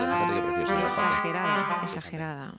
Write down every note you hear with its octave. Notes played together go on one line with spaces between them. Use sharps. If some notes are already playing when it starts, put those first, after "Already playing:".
Already playing: F4
F3
G3 G4
B3
G#3
G4
G#3
G3 G4
F3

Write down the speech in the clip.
cosa fíjate qué preciosidad. Exagerada, exagerada.